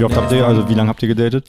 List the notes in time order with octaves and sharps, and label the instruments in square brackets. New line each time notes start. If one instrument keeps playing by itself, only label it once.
[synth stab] E2 [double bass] A#2 A#3 [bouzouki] C5 D#5 E5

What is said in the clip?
wie oft habt ihr, also wie lange habt ihr gedatet?